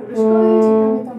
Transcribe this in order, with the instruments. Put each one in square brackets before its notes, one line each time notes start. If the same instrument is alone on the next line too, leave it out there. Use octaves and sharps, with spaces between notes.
[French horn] A3